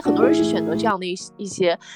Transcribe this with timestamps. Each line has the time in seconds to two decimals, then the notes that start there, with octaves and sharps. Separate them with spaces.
0.05 A2 E3 D4 F#4
0.22 E4 G#4
0.39 A2 E3
0.72 A2 E3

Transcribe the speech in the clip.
很多人是选择这样的一一些